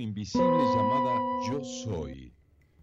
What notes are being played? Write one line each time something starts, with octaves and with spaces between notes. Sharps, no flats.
B3 C5 B5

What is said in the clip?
invisible llamada Yo Soy.